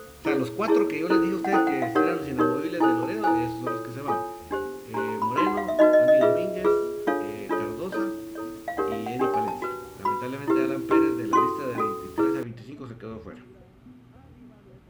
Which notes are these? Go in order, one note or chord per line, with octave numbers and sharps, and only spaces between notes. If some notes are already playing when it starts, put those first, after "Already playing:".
Already playing: A4 C5
E4 G#4 C#5
E4 G#4 C#5 A5
C#4 E4 A4 C5
F#5
C#4 E4 A4 C5 G5
F#5
F5
D#4 G4 A#4 C#5 F#5
D#4 G4 A#4 C#5
E4 A4 C5 G#5
A5
E4 A4 C5 G#5
F4 A4 C#5
F4 A4 C#5 G#5
D4 G4 C5
D4 G4 C5 A#5
A#5
B5
D#4 F#4 B4 C6
F#5
F5
E5
D#4 F#4 B4 D#5
D#5
D#5
F4 G#4 B4 E5
F4 G#4 B4
D4 F4 A4 C#5 F5
D4 F4 A4 C#5
E4 A4 C#5
E4 A4 C#5
F5
D4 G4 A#4 C#5 F#5
F5
F#5
D4 G4 A#4 C#5 G5
G#5
A5
F#4 B4
F#4 B4 B5
E4 G4 B4
E4 G4 B4
C#4 F#4 A4 C6
C#4 F#4 A4
E4 G#4 B4